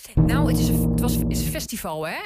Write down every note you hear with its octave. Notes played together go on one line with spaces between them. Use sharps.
A#1 D#2 D#3 E3